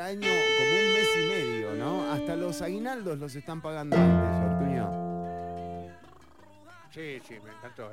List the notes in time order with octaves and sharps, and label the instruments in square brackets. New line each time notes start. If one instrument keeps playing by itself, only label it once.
[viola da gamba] A4
D4
[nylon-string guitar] F2 F3 A#4 E5